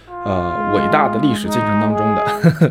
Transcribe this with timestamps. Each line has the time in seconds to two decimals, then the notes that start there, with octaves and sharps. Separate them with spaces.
0.10 F4
0.56 G#3
1.46 D#4
1.93 G#4